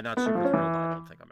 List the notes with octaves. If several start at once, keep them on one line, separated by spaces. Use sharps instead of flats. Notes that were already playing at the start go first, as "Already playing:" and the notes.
B3
A3
F3
C#4
E3